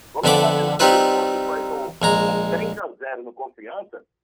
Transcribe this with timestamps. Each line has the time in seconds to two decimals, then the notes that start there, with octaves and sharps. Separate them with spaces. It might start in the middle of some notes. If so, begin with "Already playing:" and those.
0.24 F2 D3 B3 E5 B5 D6
0.79 G3 C4 D#4 F4 B4 E5
2.02 A#1 G#3 A#5